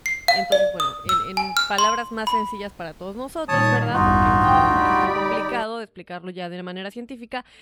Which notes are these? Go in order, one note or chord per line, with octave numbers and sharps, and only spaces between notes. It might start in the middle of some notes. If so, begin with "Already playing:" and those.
C7
F5
D5
D#6
E6
G#5
F6
C6
B5
A#2 D#3 G3 C#5 A5 D#6
A1 E2 G2 D#4 F4 F#4
D2 G5
G3 D5 B5
D#4